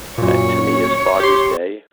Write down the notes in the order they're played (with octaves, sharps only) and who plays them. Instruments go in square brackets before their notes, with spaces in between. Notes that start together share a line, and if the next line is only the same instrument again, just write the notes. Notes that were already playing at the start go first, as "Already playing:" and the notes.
[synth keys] F#2 A#2 [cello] C#5
[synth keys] G4 C6